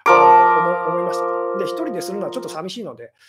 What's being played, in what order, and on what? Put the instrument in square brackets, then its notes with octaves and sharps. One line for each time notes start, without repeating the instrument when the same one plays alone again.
[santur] F3 A#4 D6